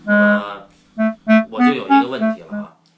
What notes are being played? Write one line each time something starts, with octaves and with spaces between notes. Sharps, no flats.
G#3
A3
A3
B3
C#4
A3
G#3